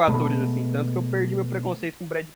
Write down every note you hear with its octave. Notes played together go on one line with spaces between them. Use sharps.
B2 G#3 A3 B3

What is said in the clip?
atores assim, tanto que eu perdi meu preconceito com Brad